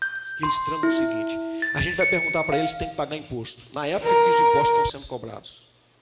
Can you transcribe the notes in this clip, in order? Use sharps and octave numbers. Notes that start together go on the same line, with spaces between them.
G6
C6
E4
A6
C#7
F5
A#4